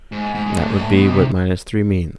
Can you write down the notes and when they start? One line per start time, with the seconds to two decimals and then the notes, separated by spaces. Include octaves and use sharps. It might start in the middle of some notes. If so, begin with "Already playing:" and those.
0.12 G#2
0.35 G#2
0.46 G#2
0.57 A2
0.68 G#2
0.79 A2
0.94 B2
1.10 C3